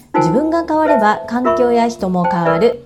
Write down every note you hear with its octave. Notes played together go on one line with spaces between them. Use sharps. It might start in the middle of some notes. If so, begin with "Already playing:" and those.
D#4 F4 A#4 C5 F#5 G#5
B4 C5 E5 A5
F4 A#4 E5 B5 C#6
C5 G5 A5
A#4 B4 D5 E5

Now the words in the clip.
自分が変われば環境や人も変わる。